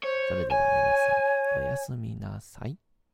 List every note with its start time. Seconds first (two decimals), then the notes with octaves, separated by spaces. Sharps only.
0.04 C5 C#5
0.51 C#5 G#5